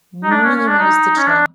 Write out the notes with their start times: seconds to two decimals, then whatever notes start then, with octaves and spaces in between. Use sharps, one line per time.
0.23 D#4
0.31 D4
0.44 C#4
0.55 C#4
0.67 D4
0.80 D#4
1.17 C#4
1.27 D4